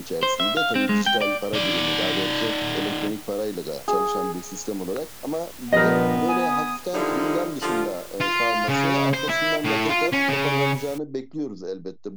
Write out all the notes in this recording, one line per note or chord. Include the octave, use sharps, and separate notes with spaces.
C5
E5
F5
C4
G#3
G5
D5
D#3 D5
G#4
G2 A#2 F3 B3 A#4 D#5
G#5 D#6
D3 D#3 F3 G3 D#4 E4
D3 F3 G3 F4
F4
C#3
C5
E4
A2
F4
C#4
C#3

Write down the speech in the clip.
içerisinde. Tabii dijital para birimi, daha doğrusu elektronik parayla da çalışan bir sistem olarak. Ama bir böyle hafiften gündem dışında e, kalması arkasından da tekrar toparlanacağını bekliyoruz elbette.